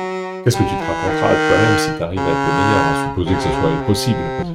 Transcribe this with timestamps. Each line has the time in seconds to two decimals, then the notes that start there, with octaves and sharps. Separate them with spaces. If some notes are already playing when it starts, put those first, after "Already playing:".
Already playing: F#3
0.54 G3
0.81 E3
1.08 D#3
2.17 C#3
3.26 C3
3.33 C#3
3.40 C3
3.53 C#3
3.81 C3